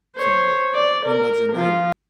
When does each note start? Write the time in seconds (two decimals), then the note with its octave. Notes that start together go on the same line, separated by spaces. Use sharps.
0.17 C5 C#5
0.74 D5
1.06 A#4
1.53 F3 F4